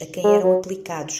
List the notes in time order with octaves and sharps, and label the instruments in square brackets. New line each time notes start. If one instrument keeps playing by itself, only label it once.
[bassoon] G#3
F#3